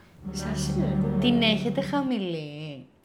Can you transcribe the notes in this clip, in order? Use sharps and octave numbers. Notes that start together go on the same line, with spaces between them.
D2 F#3 G3